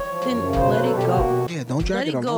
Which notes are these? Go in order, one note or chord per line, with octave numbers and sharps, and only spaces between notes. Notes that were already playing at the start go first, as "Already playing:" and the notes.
Already playing: C#5
F3
F#2
C#3
B2 C5
F#3 B4
A4
B2 G4
A#3 F#4
B2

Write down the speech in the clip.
then let it go. Yeah, don't drag let it it go.